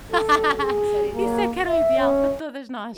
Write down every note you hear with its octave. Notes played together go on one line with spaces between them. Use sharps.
A4
G#4
A#3
E5
C#4